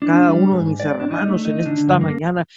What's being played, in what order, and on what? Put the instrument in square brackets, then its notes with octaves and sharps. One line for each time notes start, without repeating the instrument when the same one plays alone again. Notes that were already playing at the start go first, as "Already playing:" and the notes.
[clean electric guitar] D4
G3
G#2
D5
D4
D#4
A3
D#4
D3
G2
A#3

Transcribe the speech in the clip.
cada uno de mis hermanos en esta mañana,